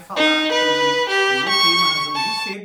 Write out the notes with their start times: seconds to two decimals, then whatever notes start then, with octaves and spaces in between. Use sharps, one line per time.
0.16 D#4
0.52 B4
1.09 G4
1.49 C#6
2.15 A5